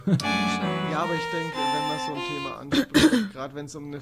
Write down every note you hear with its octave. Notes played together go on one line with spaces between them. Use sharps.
F#2 A3 D4 D5 F#5 G#5
E3 F#3 B4
A#4
C4 A5 A6
F4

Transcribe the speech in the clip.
Wahrscheinlich. Ja, aber ich denke, wenn man so ein Thema anspricht, gerade wenn es um eine